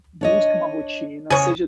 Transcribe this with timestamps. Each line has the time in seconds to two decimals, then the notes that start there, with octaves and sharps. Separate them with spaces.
0.21 D4 C#5 D#5
1.30 C#3 G#4 C#5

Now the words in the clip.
busque uma rotina, seja